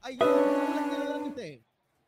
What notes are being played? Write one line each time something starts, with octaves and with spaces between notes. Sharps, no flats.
C#4 D4 B4 C#5 D#5 E5